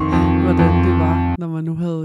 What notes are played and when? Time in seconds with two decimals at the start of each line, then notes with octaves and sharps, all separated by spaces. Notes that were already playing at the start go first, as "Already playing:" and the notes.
Already playing: F2 D#3 C6 C#6
0.12 F2
0.59 F2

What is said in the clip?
hvordan det var, når man nu havde...